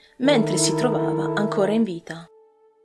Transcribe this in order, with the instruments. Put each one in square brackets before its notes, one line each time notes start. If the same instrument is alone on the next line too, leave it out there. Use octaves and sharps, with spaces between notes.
[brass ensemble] D#3 E4 A4 A#4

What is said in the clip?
mentre si trovava ancora in vita.